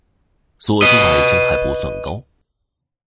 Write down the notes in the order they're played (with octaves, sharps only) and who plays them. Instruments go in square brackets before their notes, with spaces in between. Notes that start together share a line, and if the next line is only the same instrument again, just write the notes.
[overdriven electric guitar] B4 D#5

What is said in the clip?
所幸外墙还不算高。